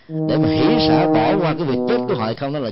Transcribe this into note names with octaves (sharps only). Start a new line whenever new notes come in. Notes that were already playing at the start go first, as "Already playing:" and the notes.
D#3
B2